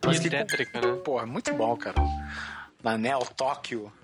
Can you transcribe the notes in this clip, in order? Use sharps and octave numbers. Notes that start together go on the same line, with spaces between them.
C#3 E3 F3 F#4 E5
G6 G#6 C7
F#4 C#5
D4
D2 G5